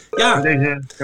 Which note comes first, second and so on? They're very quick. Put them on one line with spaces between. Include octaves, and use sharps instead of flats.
A4 C#5 F5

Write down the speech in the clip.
Ja, In deze